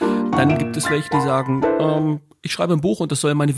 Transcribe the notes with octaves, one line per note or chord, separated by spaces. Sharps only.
G3 A#3 D4 F4
G1 E3 F#5 C#6
A#2 E5 D7 E7
C6 F6 A6 B6
A#4 F#5 A5 B5 C6
D4 E4 A4 B4 C5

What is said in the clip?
Dann gibt es welche, die sagen, ähm, ich schreibe ein Buch und das soll meine